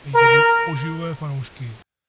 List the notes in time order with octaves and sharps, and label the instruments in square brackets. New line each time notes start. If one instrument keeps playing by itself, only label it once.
[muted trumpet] A#4